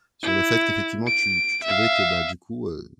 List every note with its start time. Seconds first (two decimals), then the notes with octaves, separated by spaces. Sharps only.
0.23 E4
1.07 D7
1.64 E5 F5